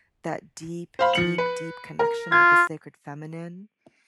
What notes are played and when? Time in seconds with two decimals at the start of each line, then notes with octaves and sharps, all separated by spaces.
0.99 C5 F5 B5
1.13 F3 C#7 F#7
1.38 B4
1.99 A#4
2.32 F4 G#6